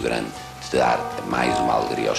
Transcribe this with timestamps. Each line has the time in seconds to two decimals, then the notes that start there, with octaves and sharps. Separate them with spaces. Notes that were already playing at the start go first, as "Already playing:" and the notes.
Already playing: G4
0.22 B3
0.51 B3
0.81 A#3 G4
1.10 A#3
1.39 D#4 F#4 G#4
1.69 A#3